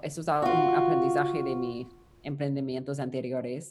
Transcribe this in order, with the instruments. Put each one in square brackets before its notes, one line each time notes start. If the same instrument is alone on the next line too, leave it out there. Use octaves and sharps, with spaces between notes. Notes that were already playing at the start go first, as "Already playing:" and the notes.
[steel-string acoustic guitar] F4 F#4